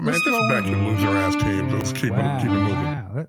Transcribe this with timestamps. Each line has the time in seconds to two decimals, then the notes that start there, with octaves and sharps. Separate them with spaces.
0.11 D#6
0.61 G2
0.98 D4
1.57 C3
2.08 G2
2.45 D4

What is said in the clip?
man, let's just throw back in. your loser ass teams. Let's keep wow, it keep it moving. wow.